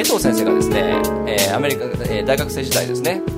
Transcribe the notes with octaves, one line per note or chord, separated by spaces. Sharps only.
A3
D#4 C5 D5